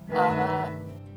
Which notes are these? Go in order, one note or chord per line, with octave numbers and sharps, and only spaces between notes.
D#3 A3 B4 E5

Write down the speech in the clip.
uh,